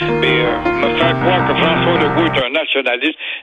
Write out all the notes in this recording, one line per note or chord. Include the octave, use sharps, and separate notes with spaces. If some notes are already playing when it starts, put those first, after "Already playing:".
Already playing: D#2 D#3 F4
A#3
D#3
D#2
F4
A#3
C3
C2
C2
F3
C3
C2
C2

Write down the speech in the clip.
Mais me faire croire que François Legault est un nationaliste,